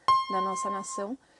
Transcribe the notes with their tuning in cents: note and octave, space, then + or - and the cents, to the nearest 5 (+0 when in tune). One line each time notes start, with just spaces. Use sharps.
C6 +20